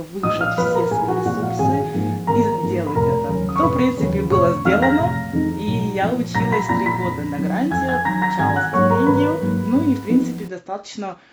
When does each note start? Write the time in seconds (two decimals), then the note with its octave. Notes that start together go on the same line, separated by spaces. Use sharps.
0.23 A#1 D#5 D#6
0.41 F5 F6
0.57 A#2 F3 B4 B5
0.75 A#4 A#5
0.91 A#1 G#4 G#5
1.08 F#4 F#5
1.25 A#2 F3 F#4 F#5
1.43 F5
1.59 G#1 G#4 G#5
1.94 G#2 F3 A#3
2.27 G#1 A#4 A#5
2.62 G#2 F3 A#3
2.87 B5
2.95 F1 A#4 A#5
3.29 D#2 C#3 F#3 C#4
3.49 D#6
3.56 C#6
3.63 F1 B4 B5
3.97 D#2 C#3 F#3 C#4
4.31 F1 C#5 C#6
4.65 F2 D#3 G#3 D#4 F5 F6
4.82 A#5 A#6
5.00 F1
5.33 F2 D#3 G#3 D#4
5.67 B1
6.02 A#2 F3
6.34 B1 A#5 A#6
6.52 B5 B6
6.68 A#2 F3 A#5 A#6
6.86 B5 B6
7.03 F2
7.37 D#3 F#3
7.71 F2 G#5 G#6
7.88 G#5 G#6
8.05 D#3 F#3 A#5 A#6
8.22 A#5 A#6
8.39 G#1 G#5 G#6
8.55 F#5 F#6
8.73 G#2 F#3 A#3 C#5 C#6
8.90 A#4 A#5
9.06 G#1 B4 B5
9.41 G#2 F#3 A#3
9.74 G#2
10.09 F3 B3 D#4